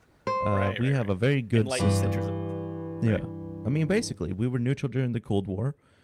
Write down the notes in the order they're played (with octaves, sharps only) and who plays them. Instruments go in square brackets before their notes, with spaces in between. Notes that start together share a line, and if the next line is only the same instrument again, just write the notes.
[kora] C5
[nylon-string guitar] G2 E3 G3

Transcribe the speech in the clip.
Uh, Right, we right, have a very good system. centrism. Yeah. I mean, basically, we were neutral during the Cold War.